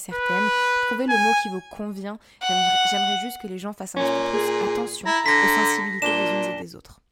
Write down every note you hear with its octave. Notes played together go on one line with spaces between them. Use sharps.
B4
G#5
F#5
A#2 C#4
G#4
E4 A#5
D3 A#6 B6
A#2 D4 E7 G7